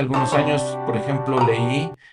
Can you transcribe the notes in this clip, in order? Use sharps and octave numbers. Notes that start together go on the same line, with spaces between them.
D4 E4 C5 C#5 A5
C3 D4 F#4 G4 C#5 D5 B5
B4 A#5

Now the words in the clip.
algunos años, por ejemplo, leí,